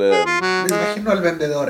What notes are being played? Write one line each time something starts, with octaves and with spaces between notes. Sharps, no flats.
G#4
F4
F#3
G#3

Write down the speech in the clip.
eh, Me imagino al vendedor